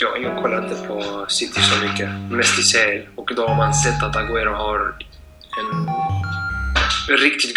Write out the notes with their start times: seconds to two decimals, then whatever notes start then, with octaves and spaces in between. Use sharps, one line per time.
0.23 F#3 G#3 E4
1.56 G2 F5
3.47 G#1 D2 D3 G#5
4.14 D#5
5.53 C#6
5.72 E3
5.88 G5
6.09 G2
6.24 F6
6.50 C2
6.81 E6